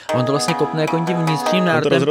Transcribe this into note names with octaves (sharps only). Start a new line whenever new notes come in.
D#3 G#4
B3
C#3
E4
C#3 B3
B2
G#4
C#3
G#4
D#3